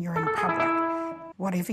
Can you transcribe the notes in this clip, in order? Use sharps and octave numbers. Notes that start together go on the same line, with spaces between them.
A4
A4
G#4
E4
E4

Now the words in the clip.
you're in public. Whatever